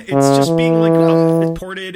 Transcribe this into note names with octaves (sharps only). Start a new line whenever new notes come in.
C#3
E3